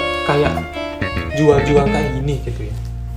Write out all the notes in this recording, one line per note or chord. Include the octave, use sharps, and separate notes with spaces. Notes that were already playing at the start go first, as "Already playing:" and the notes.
Already playing: C#5
E2
E4
F#2 C#5
E2
D#5
F#2 A4
A2
F#3
G#3 A4